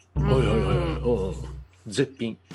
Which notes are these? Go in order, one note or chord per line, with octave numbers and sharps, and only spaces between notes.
B1 D3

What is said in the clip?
はいはいはいはい。絶品。